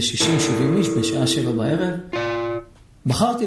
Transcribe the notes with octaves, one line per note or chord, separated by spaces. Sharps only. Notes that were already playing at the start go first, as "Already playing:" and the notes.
E4 A4 A#4 A5
F4 D5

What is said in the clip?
60-70 איש בשעה שבע בערב. בחרתי